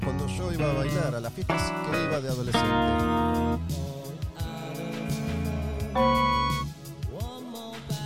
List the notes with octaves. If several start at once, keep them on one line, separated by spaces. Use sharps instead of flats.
F#2
D3 D#4
D3
E3 F#3 D4 E4
C2 G#2 C#4 B4 D#5
A#3 D#4 F4
C#3 A3
A#3 B4 C5 B5 C#6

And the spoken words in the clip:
cuando yo iba a bailar, a las fiestas que iba de adolescente.